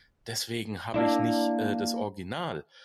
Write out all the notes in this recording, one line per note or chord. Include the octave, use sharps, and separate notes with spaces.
A#3 D4 E4